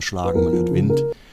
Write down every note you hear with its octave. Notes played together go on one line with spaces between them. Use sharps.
B4
E2 A#4
F3
C#3
A#4